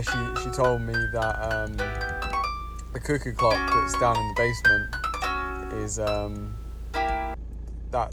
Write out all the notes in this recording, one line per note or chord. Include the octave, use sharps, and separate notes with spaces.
C#4 F#4 F#6
E6
F#6
G6
F#6
F#6
B3 E4 G4 F#6
G6
E6
C#6
D6
C#6
C#4 F#4 D6
D6
C#6
C#6
A#5
B5
G6
F#6
E6
D6
C#4 F#4 E6
E6
A#3 E4 G4